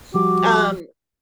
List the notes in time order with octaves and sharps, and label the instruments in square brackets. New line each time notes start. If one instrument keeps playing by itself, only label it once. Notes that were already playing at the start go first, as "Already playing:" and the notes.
[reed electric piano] F3 G3 G4 [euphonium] F#4 [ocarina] D6